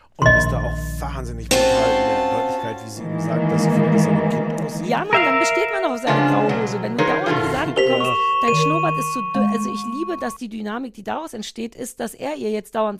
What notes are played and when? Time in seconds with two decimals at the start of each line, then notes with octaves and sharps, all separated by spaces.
0.22 A#1 A#2 D#3 D#5 C6
1.51 C4 C#4 F4 F#4 A5
2.97 D#3 E3 G#3 A#3
5.13 A#4 E5 F5
6.07 C#3 F3 G#3 B3 C#4 D4
6.49 B2 F#3
6.98 F3 D#4 G#4 A#4 B4 C#5
7.26 B2 D#3 G3 A3 F4
7.76 G4 A#4 C5 B6 F7 G7
8.01 C#6 E7
8.48 D#3 A#4 D#7
9.35 G#3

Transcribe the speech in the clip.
und ist da auch wahnsinnig brutal in der Deutlichkeit, wie sie ihm sagt, dass sie findet, dass er wie ein Kind aussieht. Ja, Mann, dann besteht man doch auf seine graue Hose. Wenn du dauernd gesagt bekommst, Ja. dein Schnurrbart ist zu dünn. Also ich liebe, dass die Dynamik, die daraus entsteht, ist, dass er ihr jetzt dauernd